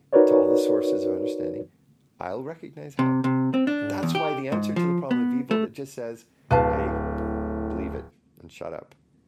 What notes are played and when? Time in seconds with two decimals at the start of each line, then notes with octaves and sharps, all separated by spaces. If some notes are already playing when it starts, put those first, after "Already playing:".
0.13 D#4 F#4 A#4 B4 C#5 D5
2.99 C3
3.24 C3
3.54 C4
3.67 D4
4.03 E2
4.15 G4
4.52 G#2
4.76 F3
5.11 B3
5.51 A3
6.51 D1 A2 B4 F5 A5